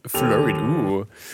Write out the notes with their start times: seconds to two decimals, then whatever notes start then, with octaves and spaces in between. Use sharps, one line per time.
0.14 D#2 G4 A4 F7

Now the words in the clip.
Flurried, uh.